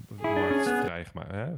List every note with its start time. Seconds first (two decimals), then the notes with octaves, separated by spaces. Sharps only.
0.20 E4 G#4
0.36 D4
0.51 C#4
0.66 B3